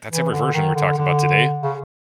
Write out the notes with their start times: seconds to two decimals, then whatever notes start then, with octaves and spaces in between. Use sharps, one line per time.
0.10 E3
0.31 D3
0.53 D#3
0.75 D3
0.98 D3
1.63 C#3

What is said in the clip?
That's every version we talked about today.